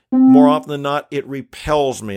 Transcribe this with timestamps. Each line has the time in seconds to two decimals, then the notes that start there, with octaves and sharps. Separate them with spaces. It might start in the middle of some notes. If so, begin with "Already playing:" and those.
0.12 C4